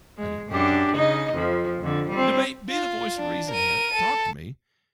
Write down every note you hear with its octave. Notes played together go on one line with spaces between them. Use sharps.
G#3
F#2 D4 G4
C#3 D#4 D#5
F2 F3
F2 D3
G3 C4
F4
D4
A#4 D#7
A4